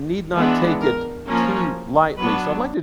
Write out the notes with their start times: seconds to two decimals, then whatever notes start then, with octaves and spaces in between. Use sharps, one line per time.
0.34 E3 G#3 B3 D4
0.81 A#4
1.26 F3 A#3 C#4 A#4
2.18 F#3 B3 D4 B4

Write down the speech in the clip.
need not take it too lightly. So I'd like to